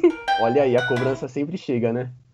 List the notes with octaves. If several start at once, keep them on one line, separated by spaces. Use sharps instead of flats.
A#4
G5
F#5
E4